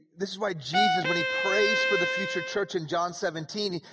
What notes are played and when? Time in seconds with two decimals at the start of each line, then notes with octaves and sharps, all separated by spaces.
0.74 F#5
1.05 C5